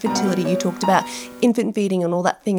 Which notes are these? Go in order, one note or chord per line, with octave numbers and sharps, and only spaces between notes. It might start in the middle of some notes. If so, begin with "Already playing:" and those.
B2 G3 A#5
F#5
G4
C#5
A#5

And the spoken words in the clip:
fertility, you talked about infant feeding and all that thing.